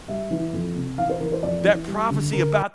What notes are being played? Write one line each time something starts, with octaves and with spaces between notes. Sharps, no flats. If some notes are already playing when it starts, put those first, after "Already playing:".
G3 E5
E3
F2
C3
E3 F5
C5
E3 A#4
C5
F2 D5
E3
G3
D3
D3 A#4